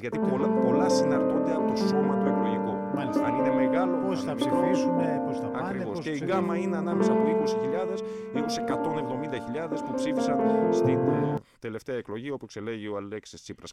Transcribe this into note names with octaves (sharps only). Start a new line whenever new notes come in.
A3
G3
A3
C4
D4
C4
D#4
D4
A3
G3
A#3
D4
D4
D#4
D4
C4
D4
C4
D4
A#3
F3
G3
F3
G3
A3
A#3
D4
D4
C4
A#3
A3
F3
C3
D3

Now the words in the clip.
Γιατί πολλά, πολλά συναρτώνται από το σώμα το εκλογικό. Μάλιστα. Αν είναι μεγάλο, Πώς θα θα είναι μικρό. ψηφίσουν, πώς θα πάνε. Ακριβώς. πώς Και η τους γκάμα είναι ανάμεσα από 20.000 έως 170.000 που ψήφισαν στην ε, τελευταία εκλογή όπου εξελέγει ο Αλέξης Τσίπρας.